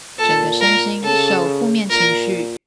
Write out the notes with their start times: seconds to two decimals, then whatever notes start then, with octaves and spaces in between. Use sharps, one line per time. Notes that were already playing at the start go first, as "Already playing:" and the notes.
0.18 A#2 A4
0.61 A#4
1.04 C#3 A4
1.89 A#2 A#4